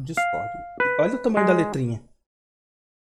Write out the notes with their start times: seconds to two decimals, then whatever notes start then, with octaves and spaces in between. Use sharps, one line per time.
0.17 F5
0.80 B4
1.37 G#3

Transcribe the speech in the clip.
Discord. E olha o tamanho da letrinha.